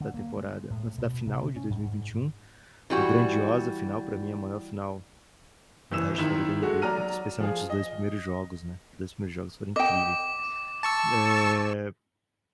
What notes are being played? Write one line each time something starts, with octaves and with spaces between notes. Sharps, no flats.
D3
A#3
G#3
A2
B2
C3
C#4
G#2
E3 G3 F#4
F#1 E3 E6 E7
G#1 D#3 E4 E7
G#3 F#4 A4
F#3 D5 A#5 F6 D#7
F3 G#4
D#5
D#5 G5 D6
A5 C#6 E6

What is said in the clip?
da temporada, antes da final de 2021 uma grandiosa final, para mim a maior final da história da NBA, especialmente os dois primeiros jogos, né? Os dois primeiros jogos foram incríveis. É...